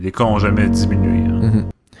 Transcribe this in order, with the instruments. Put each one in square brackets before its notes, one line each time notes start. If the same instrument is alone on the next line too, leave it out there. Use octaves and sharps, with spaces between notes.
[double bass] F#1 A#3